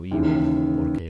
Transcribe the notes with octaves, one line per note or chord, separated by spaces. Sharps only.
D#2 C#3 E3